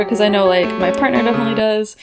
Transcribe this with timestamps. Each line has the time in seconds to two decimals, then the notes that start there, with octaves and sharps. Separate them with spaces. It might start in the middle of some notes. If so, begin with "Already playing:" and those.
Already playing: F#3 G4
0.11 F#3
0.28 G4
0.46 C#5
0.63 A3
0.80 C#4
0.97 C#4
1.15 A3
1.34 C#3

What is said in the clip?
Because I know like my partner definitely does.